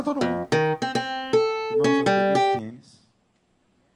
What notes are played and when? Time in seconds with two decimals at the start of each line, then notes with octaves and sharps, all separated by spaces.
0.21 F2
0.52 D#3
0.82 C4
0.95 C4
1.33 A4
1.84 C#4
2.06 G3
2.35 G4